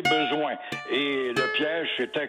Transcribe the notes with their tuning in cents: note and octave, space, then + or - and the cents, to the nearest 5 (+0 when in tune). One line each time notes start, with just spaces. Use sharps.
F#5 -40
D5 +5
A4 -40